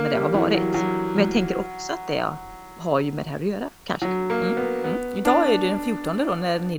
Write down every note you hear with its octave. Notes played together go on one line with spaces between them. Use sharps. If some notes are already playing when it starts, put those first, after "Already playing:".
Already playing: A#3
G3
E3
F#3
F#3
F#3
A#3
B3
B3
D4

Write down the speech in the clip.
när det har varit. Men mm. jag tänker också att det har ju med det här att göra kanske. Mm. Mm. Idag är det den 14 då när ni